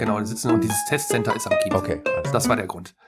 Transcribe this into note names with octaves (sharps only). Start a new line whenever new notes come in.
A2
E4
G#5
G#4
B5
D#5
D4
C5
C#3
B3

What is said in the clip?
genau, sitzen und dieses Testcenter ist am Chiemsee. Okay, alles Das klar. war der Grund.